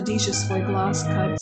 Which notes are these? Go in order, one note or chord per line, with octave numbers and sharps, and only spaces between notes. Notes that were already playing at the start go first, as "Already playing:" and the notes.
Already playing: B3
G#2
G#2 G5
G#5
B3
G5
D#3
F5
G#2 D#5